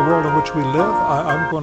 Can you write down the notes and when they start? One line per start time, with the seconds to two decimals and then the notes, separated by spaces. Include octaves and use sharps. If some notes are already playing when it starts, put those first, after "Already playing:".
Already playing: G#3 D4 F4 A#4 C5
0.10 G#4
0.28 A#4
0.78 A#3 D4 F4
1.29 C5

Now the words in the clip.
world in which we live. I, am going